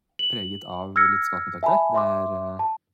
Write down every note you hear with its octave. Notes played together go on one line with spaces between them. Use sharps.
F#7
E6 F6 G#6 A#6 C#7
E5 G#5 A5 B5
E5 C6 D6
A5